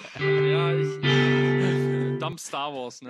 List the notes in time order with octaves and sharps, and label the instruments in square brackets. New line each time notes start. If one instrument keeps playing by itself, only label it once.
[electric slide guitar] D3 G4
C#3 B3 F4 G4 A4